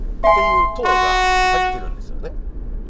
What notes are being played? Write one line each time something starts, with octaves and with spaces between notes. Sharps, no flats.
E5 G#5 C6
F#4 C6